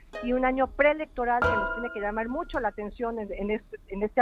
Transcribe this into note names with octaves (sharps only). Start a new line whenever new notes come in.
G#4 D#5
E4 B4 C5 F6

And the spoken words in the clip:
y un año preelectoral que nos tiene que llamar mucho la atención en, este, este